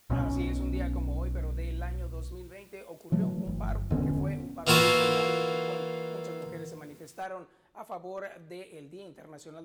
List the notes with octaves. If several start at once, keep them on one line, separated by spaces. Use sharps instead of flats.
B1 B2 E3 C#4
E3 F#3 A3
G1
E1 D3 B3 C#4
E3 A#3 F4 F#4 E5